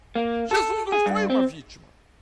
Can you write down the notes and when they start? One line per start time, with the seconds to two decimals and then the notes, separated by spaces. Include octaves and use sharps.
0.16 A#3
0.51 A4
0.92 G#4
1.06 G2
1.30 C4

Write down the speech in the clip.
Jesus não foi uma vítima.